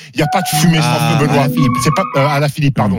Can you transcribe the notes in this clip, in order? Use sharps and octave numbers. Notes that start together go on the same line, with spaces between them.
F#5
D#3
B3
C#6
D#6
B5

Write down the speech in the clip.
Il n'y a pas de fumée sans Ah, feu, Benoît. C'est pas euh, à la Philippe, pardon.